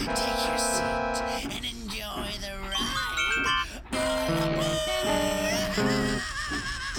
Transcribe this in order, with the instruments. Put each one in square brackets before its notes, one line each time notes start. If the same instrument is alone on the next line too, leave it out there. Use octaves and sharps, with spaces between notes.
[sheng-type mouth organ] A#3 C4 B4 E5 G5 G#5
[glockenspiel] C#6 G7
D#6 F#6
F6 C#7 D7 E7 G7
G6 E7
C6 D6 A6 F#7 G7
[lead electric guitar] C4 [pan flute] D#5
[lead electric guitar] D2 [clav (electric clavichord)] E3
[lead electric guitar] F#4
[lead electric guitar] F#2 G3 [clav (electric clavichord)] D4 G#4
[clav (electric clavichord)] C3 G#3 [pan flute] B3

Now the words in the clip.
Take your seat and enjoy the ride. All aboard!